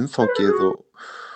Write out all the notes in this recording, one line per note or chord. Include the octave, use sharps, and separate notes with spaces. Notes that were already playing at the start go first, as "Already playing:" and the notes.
C5
B4
A4
G#4
F#4